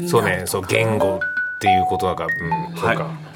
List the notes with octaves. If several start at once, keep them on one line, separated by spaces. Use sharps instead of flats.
C#5
D5
F#6
F#6
F#5
A#6
A5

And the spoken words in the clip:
うん。そうね。そう言語っていうことだから、うん、そうはいか、